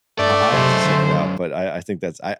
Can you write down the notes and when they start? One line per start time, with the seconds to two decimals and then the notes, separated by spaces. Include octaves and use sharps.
0.19 G2 A3 D5
0.52 F#2 C3 G#3 C5
0.84 D3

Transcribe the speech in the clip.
I have to check it out, but I, I think that's I.